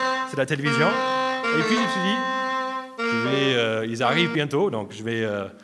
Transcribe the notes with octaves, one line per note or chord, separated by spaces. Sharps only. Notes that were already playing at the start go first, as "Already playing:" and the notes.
Already playing: C4
A#3
C4
A#3
A3
C4
A#3
G3
A#3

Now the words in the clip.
sur la télévision. Et puis, je me suis dit, je vais, euh, ils arrivent bientôt, donc je vais euh,